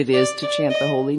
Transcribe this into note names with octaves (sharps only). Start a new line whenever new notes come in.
D5
D5
D#5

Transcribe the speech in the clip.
it is to chant the holy